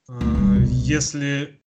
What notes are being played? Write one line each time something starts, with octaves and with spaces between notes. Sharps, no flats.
D2 F#3
D#1 G3
C2 B2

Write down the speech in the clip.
А, если...